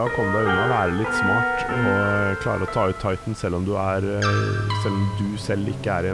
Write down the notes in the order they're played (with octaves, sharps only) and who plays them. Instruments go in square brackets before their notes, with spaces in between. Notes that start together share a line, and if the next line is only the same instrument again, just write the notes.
[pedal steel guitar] A#4 D#5
G4 G#4 A#4 F#5 G5
A4
B3 A#4 B4
A4 A#4 C5
E5
[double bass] G#2
[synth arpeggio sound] D6 E6 G6
B5
[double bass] F#2 C3